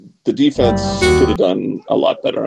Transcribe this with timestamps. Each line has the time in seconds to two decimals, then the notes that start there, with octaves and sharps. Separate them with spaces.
0.58 F#1 G3
1.02 D#2 F#4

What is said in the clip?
the defense could have done a lot better.